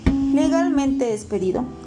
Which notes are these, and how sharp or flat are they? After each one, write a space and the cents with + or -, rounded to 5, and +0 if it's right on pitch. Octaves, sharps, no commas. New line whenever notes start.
C#4 -25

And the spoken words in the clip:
legalmente expedido